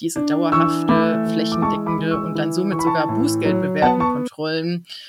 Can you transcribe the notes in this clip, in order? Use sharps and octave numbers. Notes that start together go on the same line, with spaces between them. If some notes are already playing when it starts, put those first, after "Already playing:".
D4
E3 C#6 E6
A3 B5 D6
E3
D6
G#3 A5 C#6
B5 D6
E3
C#6 E6
E3
E3 C#6
B5
A5 C#6
A2
F#3
B3 F#5 A5
A5 C#6